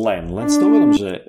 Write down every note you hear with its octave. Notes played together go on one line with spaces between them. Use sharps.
D4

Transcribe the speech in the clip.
len. Len si to uvedom, že,